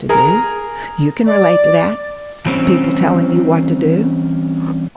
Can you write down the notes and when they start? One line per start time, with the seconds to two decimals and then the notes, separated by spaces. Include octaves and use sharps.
0.09 G#4 A#4 A#5
1.27 D5
2.46 E3 G3 C4 C#4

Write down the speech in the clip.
to do. You can relate to that. People telling you what to do.